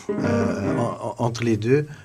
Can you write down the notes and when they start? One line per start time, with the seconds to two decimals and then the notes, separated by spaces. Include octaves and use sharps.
0.09 G#3
0.18 C3 D#3
0.24 A#3
0.40 F2 G#3
0.64 C3 D#3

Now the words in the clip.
euh, entre les deux,